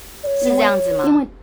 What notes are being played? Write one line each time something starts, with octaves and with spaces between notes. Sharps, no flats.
D5
C#5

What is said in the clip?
是这样子吗？因为